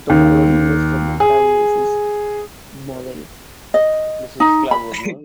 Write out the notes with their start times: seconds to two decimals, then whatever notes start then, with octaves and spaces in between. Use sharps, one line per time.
0.10 D#2
1.20 G#4
3.74 D#5
4.40 D#4
4.71 B5